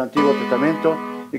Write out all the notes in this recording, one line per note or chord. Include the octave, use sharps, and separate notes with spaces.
G#3 B3 B5 D6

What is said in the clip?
Antiguo Testamento y